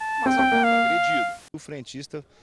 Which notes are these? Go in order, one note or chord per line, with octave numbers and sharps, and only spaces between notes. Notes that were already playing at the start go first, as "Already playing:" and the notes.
Already playing: A5
C4 G5
C4
A#3
F5